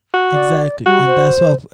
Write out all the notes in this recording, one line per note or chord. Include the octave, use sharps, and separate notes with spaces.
F#4
D5
G3 F#4
C5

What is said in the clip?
Exactly, and that's why